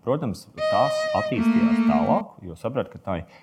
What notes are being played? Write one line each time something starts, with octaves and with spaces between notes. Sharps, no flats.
D#5
A3 A#3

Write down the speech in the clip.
Protams, tās attīstījās tālāk, jo sapratu, ka tā